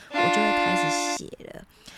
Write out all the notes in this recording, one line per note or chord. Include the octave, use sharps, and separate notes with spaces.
D4 F4